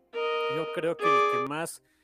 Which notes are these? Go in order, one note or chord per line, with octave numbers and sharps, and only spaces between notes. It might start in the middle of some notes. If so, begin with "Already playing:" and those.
A#4 D#5
G#4 D5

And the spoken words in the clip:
yo creo que el que más